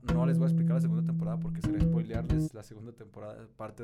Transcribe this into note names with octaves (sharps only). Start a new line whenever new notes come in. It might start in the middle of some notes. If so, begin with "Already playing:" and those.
E3
D#3
E3
E3
D#3